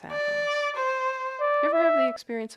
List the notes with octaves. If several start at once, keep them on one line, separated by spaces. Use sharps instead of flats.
D5
C5
D5
E5